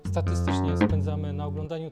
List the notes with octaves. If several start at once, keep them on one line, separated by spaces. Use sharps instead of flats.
F#2
F2
F#2
F2
G#2
F#2